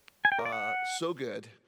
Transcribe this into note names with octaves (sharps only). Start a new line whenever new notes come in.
G#5
G5
A#4
D5
F#5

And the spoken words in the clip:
uh, so good.